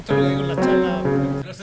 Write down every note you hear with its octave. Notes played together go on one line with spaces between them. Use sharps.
C#3
F#3 C4
C#3